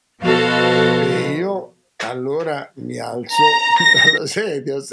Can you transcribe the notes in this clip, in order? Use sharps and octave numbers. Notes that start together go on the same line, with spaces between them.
B2 F3 F#4 A4 F5
A#5
A#6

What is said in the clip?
E io allora mi alzo dalla sedia,